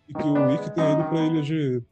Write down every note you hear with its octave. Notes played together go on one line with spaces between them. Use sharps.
D#3
B3 D4
G#3
F#2 D#4
D#3
B3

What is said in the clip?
e que o Ikki tenha ido para ilha de